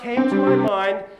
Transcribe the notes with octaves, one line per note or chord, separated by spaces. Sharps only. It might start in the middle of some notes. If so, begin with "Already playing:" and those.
C4 D4
G3
C3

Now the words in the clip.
came to my mind